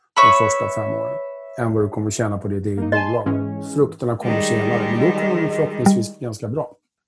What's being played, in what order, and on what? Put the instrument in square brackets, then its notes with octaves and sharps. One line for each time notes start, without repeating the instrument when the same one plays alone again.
[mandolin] B4 C#5 E5 B5
[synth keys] A#3 D#4
[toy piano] D#5 [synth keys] G#5 A5 C6
[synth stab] G#2 E3 G#3 [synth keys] C#4
[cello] D#3 G3 [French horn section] G#3
[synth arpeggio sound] G3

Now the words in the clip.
de första fem åren än vad du kommer tjäna på ditt eget bolag. Frukterna kommer senare, men då kommer de förhoppningsvis ganska bra.